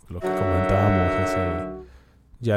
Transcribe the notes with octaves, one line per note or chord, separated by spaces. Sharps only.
D3 D#3 F#3 F#4 E5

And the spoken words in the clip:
lo que comentábamos hace ya